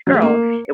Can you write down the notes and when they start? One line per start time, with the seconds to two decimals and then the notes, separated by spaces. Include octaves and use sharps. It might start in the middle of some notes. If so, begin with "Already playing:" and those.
0.07 F#3
0.14 A3
0.22 A#3